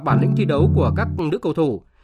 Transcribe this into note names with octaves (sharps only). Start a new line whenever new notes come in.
C#3 F#3 A3
F2 D3 F#3